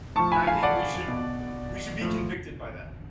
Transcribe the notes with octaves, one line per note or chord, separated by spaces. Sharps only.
A2 F3 A5 C#6
G#5 B5
F5 G#5
D5 F#5
B2
A2 F3